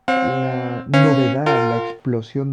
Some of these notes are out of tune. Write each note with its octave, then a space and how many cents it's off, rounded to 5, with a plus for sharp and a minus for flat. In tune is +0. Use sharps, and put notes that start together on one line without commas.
C4 +0 C#5 -20 F5 +45
C#4 -20 B4 +10 F5 -35
F4 +0 A#4 -40 G5 -45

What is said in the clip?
la novedad, la explosión